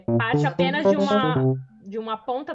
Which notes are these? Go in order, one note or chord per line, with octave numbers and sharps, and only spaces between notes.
A#2
D3
F3
G3
G3
G#3
D#3
C3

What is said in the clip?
parte Exatamente. apenas de uma de uma ponta